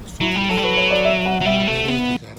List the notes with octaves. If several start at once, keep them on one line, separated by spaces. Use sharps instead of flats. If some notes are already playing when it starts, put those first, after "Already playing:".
F#3 E4
G3
F#3 A4
G3
F#3 B4
C#5
D5
E5
F#5
F#3
G3 E5
A3
B3